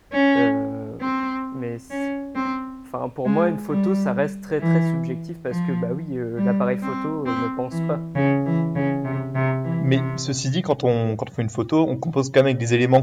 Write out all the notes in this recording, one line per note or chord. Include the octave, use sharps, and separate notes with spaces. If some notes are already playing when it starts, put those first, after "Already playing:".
C#4
C4
C#4
C4
G#3
G3
E3
F3
G3
C4
C4
E3
C#3
E3
C#3
C3
C3
E3
C3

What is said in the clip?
Euh, mais enfin, pour moi, une photo, ça reste très très subjectif parce que bah oui, l'appareil photo ne pense pas. Mais ceci dit, quand on, fait une photo, on compose quand même avec des éléments